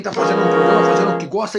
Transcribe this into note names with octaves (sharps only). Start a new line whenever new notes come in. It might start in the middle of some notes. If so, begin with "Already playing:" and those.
C#3 F3 G#3 A#3 B3